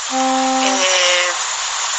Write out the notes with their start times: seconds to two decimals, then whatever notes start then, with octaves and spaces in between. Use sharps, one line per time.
0.12 C4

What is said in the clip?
eh,